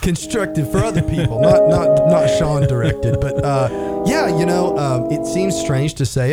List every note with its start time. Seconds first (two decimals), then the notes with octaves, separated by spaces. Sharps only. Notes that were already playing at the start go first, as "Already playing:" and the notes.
0.20 D#3 G#3 D#4
1.35 B2 G#3 C#4 G#4 D#5
2.50 G#3 C#4 G#4 C#5
3.65 E3 G3 B3 D#4 G4
4.79 C#3 E3 A#3 E4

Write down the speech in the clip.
constructive for other people, not not not Sean directed. But uh, yeah, you know, um, it seems strange to say